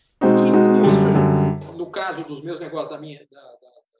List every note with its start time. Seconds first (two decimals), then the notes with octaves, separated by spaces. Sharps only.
0.21 B2 G#3 C4 D#4 F#4
0.53 B2 G#3 C4 D#4 F#4
0.84 F#2 D3 G3
1.14 F#2 D3 G3